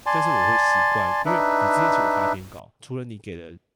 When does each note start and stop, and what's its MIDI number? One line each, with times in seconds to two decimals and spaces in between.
0.06 1.22 74
0.06 1.22 80
0.06 1.22 81
0.06 1.22 84
1.26 2.33 62
1.26 2.33 63
1.26 2.33 71
1.26 2.33 76